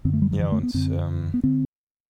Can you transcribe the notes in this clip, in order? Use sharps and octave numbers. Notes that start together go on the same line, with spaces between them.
F#2 D3 C4
A3
G3
F#3
E3
A3
B3
F#2 D3 C4
B3
D3 C4